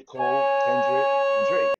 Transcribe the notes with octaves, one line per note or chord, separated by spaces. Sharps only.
C#5 G#5